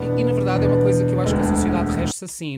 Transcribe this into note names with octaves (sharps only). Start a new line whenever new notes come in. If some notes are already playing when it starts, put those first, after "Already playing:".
Already playing: E2 B2 B3 D4
E2 B2 B3 D4
E1 D2 D3 G#3 D4